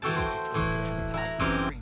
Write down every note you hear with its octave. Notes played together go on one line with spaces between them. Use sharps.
E3 F#4 A4 G5 A5
F#4 C5 G5
A2 E3
E4 A#5
F#2 E3 C4 D#4 G4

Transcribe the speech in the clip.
but he just blow gas. Toxic, free